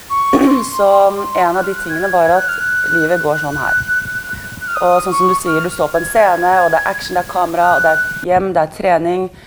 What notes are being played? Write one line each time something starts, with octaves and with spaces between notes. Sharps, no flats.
C#6
C6
C6
F#6
F6
F#6
G#6
G#6
F#6
F6
F#6
F#6
F#6
F6
D#6
C#6
F6
G#6
F#6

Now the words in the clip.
så en av de tingene var at livet går sånn her. Og sånn som du sier, du står på en scene, og det er action, det er kamera, og det er hjem, det er trening.